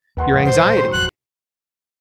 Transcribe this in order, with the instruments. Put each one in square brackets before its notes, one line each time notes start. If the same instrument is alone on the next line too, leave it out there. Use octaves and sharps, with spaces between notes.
[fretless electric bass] D#2 [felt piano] B4 F#5 C6
[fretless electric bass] A2 F3 G#3
[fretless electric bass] F3 [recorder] C5
[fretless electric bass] A#2 D#3
[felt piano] F#3 G4 C6
[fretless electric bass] G1 F2 [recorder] F#6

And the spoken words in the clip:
your anxiety.